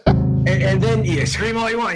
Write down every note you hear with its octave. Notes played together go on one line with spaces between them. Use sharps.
D#2 G#2 C3 F#3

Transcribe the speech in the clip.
and, and, then yeah, scream all you want.